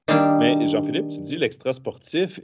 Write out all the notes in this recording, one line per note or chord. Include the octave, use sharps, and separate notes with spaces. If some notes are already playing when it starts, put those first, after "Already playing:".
D#3 G3 A#3 D4